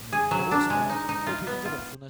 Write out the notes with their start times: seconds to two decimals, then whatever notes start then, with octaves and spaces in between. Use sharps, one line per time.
0.13 G#4
0.31 F#3
0.51 D4
0.70 G#3
0.90 D#4
1.09 D#4
1.27 F4
1.47 B3
1.65 F4